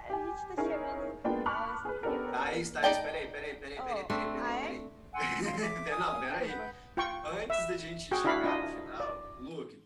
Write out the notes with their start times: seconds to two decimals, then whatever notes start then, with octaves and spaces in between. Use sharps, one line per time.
0.10 G4 G#5
0.57 C#4 D#4 E4 G#4 A#4 C#5
1.24 A#3 B3 D4 F4 G#4 G5
1.46 A5 B5 C#6 D6 F6 F#6
1.85 G#4 B4
2.03 B3 C#4 D4 G4 A4 A#4
2.83 D#4 D5 G5 A5
4.10 A3 C4 D4
5.13 F#5 G#5 C6 E6
5.45 F5 C6
5.61 E5 D6
5.90 G#5 D#6 F6
6.27 D4 G5
6.48 B4 F#5 G6
6.97 F4 G5 C#6
7.50 E5
8.11 F#4 G#4 G5
8.24 D4 E4 F#4 F5 B5
8.44 D4 F4 D#5
9.00 D5